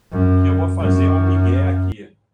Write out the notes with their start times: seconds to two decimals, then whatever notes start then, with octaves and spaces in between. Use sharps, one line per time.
0.12 F#2
0.80 F#2